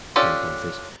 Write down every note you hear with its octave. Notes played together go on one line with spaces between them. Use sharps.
C#4 D4 F4 G4 A4